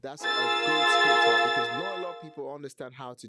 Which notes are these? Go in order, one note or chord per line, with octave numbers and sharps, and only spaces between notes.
F4 G#4 A#4 E6 A6